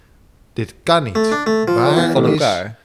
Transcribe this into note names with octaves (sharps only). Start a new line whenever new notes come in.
A3
D4
A3
F3
E2
A1